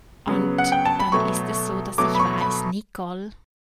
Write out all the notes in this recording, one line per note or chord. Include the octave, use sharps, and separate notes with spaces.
C#3 F#3 B3
F#5
G5
A5
B5
B2 F#3 A3 C#6
B2 F#3 A3 D6
B5
C#6
B5